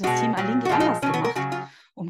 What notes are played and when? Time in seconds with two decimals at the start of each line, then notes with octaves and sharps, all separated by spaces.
0.03 B2 G#3 F#4
0.37 A#2 F#3
0.65 F#4
0.69 A#2 F3 G#3 F4
0.80 D#4
1.02 B2 C#4
1.06 F#3
1.14 B3
1.24 A#4
1.35 C#3 F#3 F#4
1.52 F4